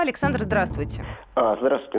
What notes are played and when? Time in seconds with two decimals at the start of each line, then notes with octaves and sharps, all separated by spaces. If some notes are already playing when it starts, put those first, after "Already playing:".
0.23 E2 D3 F#3
0.50 E2 D#3 G#3 A#3
0.70 G#1 C#2 A2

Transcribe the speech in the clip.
Александр, здравствуйте. А, здравствуйте.